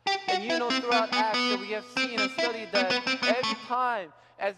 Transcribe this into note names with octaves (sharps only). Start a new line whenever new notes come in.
G4
F#4
E4
C4
B3
B3
B3
C4
C4
E4
B3
B3
C4
B3
A3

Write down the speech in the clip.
and you know throughout Acts that we have seen and studied that every time as